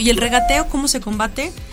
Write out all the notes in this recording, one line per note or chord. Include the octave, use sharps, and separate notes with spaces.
F#4
C5
F#5
F5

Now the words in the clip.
¿Y el regateo cómo se combate?